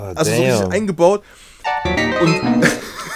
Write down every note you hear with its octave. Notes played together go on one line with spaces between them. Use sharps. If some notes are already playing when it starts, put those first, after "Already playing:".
D5 F#5 A5 A#5
D#2 F3 F#3 C#5 D6 B6
A#2 D#4 G4 A#5 B6 C#7
C5 D#5
F#3 A4 E6 C7 D#7
B2 D3 A#3 B3 D#4